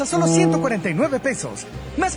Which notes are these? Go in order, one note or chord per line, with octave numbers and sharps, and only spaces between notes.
E3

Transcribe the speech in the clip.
a solo 149 pesos. Más